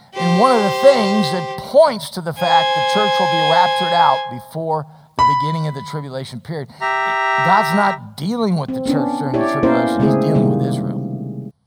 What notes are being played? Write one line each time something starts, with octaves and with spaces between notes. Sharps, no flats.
G4 C5
C5 G#5
B5
G4 E5 A#5
C4
B3 C#4 D4
E4 G4 C#5 D5
A#3 B3 C#4 E4 A#4 C5
C#3 G#3 A3 C4 E4 G#4
C3 D#3 G3 A#3